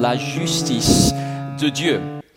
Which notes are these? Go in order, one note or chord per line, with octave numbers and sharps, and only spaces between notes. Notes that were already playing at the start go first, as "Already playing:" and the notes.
Already playing: C#3
D3
E3
D3
C#3
D3